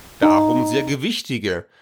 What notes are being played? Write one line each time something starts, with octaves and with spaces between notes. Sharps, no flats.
D#4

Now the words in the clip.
darum sehr gewichtige,